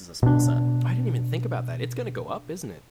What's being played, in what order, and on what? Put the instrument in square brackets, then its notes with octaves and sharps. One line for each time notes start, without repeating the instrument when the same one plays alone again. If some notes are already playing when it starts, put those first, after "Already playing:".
[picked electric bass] B2 D4